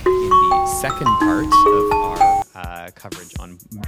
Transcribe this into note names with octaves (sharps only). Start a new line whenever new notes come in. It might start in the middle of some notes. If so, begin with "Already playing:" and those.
F#4
C#6
G5
E6
C6
D#4
C#6
G#4
A5
G5